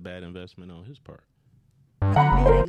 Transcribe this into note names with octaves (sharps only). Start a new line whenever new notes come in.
G2
D3 F#5 A#5 B5
F#1
A#4 C5